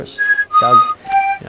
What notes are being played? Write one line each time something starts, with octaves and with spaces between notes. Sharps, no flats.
G#6
D#6
G5